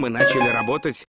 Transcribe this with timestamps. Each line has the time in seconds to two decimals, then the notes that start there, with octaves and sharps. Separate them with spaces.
0.20 C#5
0.30 C5
0.41 G#5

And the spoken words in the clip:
мы начали работать